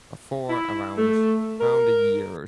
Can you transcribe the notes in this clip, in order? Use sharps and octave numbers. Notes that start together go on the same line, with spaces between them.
E4
A3
A#4